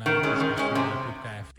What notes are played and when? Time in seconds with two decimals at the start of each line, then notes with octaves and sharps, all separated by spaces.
0.06 D#3
0.23 G#3 C#4
0.40 D#3
0.57 G#3 C#4
0.75 C3